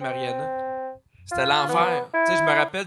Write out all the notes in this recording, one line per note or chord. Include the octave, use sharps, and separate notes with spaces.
C4
F4
B3
E4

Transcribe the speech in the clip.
Mariana. C'était l'enfer. Tu sais, je me rappelle